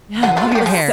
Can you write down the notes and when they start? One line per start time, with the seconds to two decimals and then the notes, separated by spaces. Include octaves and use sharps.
0.23 F#3 F#5
0.37 F#3 F4
0.52 F#3 G4
0.66 F3 G#3